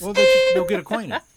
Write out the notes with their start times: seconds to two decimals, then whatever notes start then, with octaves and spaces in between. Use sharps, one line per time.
0.15 C5